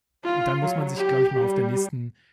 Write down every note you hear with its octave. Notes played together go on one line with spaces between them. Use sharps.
F4
F#3
G4
G3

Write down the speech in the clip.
dann muss man sich, glaube ich, mal auf der nächsten